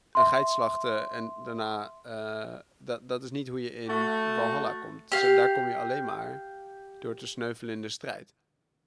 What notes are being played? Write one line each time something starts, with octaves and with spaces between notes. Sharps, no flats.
E5 C6
A3 F#4
G4 F5